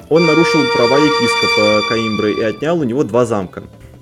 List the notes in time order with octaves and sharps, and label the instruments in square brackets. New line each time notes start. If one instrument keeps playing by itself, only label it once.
[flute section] A#4 [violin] D6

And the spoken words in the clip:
Он нарушил права епископа Каимбры и отнял у него два замка.